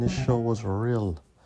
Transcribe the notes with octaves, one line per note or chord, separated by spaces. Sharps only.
F#3
C3
A#2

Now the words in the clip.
This show was real.